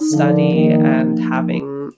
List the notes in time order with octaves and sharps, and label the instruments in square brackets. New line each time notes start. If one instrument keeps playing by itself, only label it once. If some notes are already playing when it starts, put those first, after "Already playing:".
Already playing: [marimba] D#4
[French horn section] D3 [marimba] F3
[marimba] A#4
[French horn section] D#3 [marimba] A#3
[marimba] D#4
A#4
F3
F3